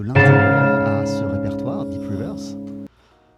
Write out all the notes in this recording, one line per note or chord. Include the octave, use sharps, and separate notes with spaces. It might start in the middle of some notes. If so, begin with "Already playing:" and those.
G#2 C#3 F5 A6 C7 E7